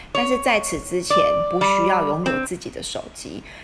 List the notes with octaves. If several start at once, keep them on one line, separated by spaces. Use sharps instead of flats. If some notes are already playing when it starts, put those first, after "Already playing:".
C#5
D5
G3
C4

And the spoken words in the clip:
但是在此之前，不需要拥有自己的手机。